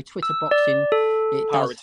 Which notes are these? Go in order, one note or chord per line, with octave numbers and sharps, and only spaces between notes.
E6
D5
A4